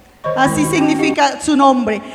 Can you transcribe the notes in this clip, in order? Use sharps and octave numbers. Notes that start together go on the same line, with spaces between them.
D#3 C5 C#5 D#5 C#6
D#3 G#3 C4 E4
F#4
C#4 D#4 G5 A5 D6
F#4 G4 D#5 F#5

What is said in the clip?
Así significa su nombre.